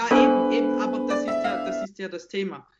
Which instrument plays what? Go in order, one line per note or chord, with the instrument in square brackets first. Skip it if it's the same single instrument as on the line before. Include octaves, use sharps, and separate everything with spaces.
[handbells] B3 D4 A4 C5 G#5 [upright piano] B4
[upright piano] D5
E5
F5